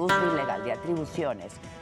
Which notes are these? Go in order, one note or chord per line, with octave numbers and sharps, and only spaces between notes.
G3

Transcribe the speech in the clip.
uso ilegal de atribuciones